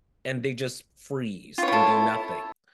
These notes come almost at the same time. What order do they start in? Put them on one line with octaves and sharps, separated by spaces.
F4 C#5 E4 A4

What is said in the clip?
and they just freeze and do nothing.